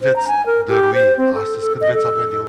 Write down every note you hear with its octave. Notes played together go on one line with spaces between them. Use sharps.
C5
A#5
G#5
A#4
G4
C5
C4
A4
A4
D#5
A4